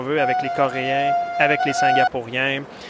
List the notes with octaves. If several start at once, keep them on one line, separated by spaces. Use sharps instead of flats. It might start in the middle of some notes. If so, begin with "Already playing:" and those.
F#5
F5
F5
F5
F5
F#5
F5
F#5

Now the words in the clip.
veut, avec les Coréens, avec les Singapouriens.